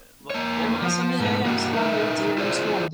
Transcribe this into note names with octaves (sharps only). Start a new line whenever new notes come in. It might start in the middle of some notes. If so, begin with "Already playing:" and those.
A#3 C#5
F3
G#2 A3
G2 E3 A#3 F#4
D#4 A#4 B4 E5
E4 F4 G#4 C5 D5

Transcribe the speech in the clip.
vad, vad Ja, men alltså, nya om- James Bond är inte James Bond.